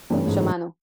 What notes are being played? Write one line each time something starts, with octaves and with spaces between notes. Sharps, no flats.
G2 E3 G3 A3 C#4
G#2 G#3